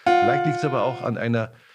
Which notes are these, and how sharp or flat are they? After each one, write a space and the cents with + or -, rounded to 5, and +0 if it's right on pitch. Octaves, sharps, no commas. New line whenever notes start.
F4 +15 F#5 +0